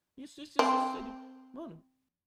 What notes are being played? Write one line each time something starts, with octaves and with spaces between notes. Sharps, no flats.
C4